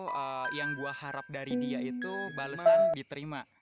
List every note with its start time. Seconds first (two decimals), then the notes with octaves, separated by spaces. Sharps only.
0.08 B5
0.45 G6
1.51 B3
2.02 G#6
2.66 E5